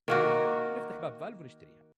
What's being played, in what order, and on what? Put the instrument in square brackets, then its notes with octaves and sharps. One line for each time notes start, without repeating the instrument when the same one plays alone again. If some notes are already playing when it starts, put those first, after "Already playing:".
[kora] D#3 A#3 F#4